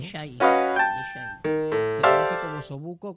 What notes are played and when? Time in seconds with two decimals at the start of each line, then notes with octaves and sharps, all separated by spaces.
0.40 C#4 F#4 B4 D#5 F5
0.76 G5 A5
1.44 D#3
1.72 A2
2.03 G4 A4 C5 D5 E5 F5